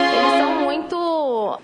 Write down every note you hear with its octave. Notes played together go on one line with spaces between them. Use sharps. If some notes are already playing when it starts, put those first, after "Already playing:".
Already playing: C#4 F4 G#4 C6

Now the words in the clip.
eles são muito